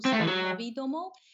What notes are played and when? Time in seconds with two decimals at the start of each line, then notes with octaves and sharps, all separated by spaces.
0.05 C4
0.13 A3
0.20 E3
0.28 F#3